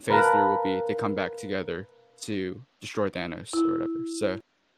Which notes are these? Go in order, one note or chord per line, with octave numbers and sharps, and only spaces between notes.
A#4 B4 F5 A5 A#5 F#6
E4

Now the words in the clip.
phase 3 will be they come back together to destroy Thanos or whatever. So